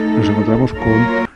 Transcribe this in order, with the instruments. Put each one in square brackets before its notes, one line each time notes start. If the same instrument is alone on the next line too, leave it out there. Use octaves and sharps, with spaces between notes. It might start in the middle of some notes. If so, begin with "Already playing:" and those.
Already playing: [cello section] A3 D#4 A4
F#3 A#3 F4 A#4 C#5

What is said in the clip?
nos encontramos con